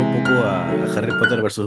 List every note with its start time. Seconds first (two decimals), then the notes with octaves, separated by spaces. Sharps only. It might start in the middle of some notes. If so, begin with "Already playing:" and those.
Already playing: C3 E3 G#3
0.25 F6
0.68 D#3 F#3 A3
1.10 F6
1.24 F#6